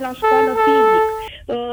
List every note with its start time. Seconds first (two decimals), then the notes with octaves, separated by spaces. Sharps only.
0.23 A4
0.56 A4